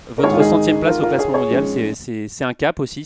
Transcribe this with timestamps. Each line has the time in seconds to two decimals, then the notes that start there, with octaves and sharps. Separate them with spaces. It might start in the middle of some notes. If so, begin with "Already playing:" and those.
0.18 A#4
0.23 G#1 G#2 D#3 G#4 C#5
0.33 F4
0.39 D#4 G#4
0.87 F4 A#4
1.02 F4 A#4
1.18 G#4 C#5
1.34 G#4 C#5
1.50 A#1 G#2 G#3 C#4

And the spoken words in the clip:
Votre centième place au classement mondial, c'est un cap aussi?